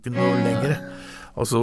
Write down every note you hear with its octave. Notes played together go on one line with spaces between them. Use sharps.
B2 F#3 C#4